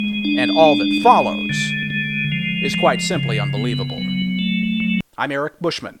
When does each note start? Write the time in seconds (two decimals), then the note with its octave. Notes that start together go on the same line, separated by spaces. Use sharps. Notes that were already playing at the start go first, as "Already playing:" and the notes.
Already playing: G#3
0.25 D4
0.66 G#3
1.08 G#3
1.49 D3
1.90 G#3
2.32 F3
2.74 F3
3.15 C#3
3.57 B3
3.98 F#3
4.39 A3
4.80 F#3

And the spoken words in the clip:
and all that follows is quite simply unbelievable. I'm Eric Bushman.